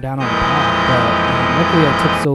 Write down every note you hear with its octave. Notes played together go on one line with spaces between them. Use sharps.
F2 A#2 E3 G#3 D#5 G6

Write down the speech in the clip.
down on a pad, but um, luckily I took so